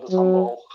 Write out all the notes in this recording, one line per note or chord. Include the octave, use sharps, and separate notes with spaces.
F#3